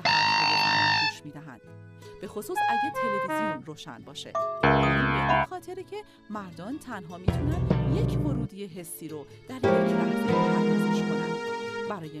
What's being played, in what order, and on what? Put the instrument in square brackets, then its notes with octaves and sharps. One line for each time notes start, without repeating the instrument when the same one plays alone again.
[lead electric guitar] A5 A#5
[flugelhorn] G#5
C5
D#4
[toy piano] E5 D6
[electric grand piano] C#2 [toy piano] A#4 E5
[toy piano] D#6
E5 F#5 B5
[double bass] B1 C3 [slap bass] E2
[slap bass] D3 F3 G3
[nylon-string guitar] F3 E4 [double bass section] G#3 [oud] A#3 C#4 G4 [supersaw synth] A#4
[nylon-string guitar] E3 F3 D#4 [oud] B3